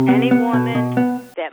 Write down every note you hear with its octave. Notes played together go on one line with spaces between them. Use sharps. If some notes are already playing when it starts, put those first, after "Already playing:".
Already playing: C3
B3
B3
B2
B2
B3